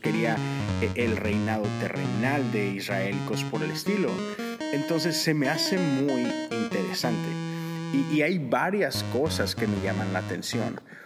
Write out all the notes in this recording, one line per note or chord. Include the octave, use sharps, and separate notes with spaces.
D#3
E3
D#3
C#3
G#2
F#2
G#2
F#2
F#2
G#2
A#2
C#3
B2
A#2
B2
B2
C#3
C#3
D#3
F#3
F#3
G#3
A#3
D#4
D#4
E4
D#4
C#4
D#4
C#4
D#4
A#3
F#3
E3
G#2
F#2
A#2
G#2
F#2
G#2
A#2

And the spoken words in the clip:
quería eh, el reinado terrenal de Israel por el estilo. Entonces se me hace muy interesante. Y, hay varias cosas que me llaman la atención.